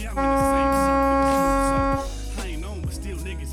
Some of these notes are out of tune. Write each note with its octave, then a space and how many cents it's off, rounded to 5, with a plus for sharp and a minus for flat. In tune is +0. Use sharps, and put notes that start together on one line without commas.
C#4 -20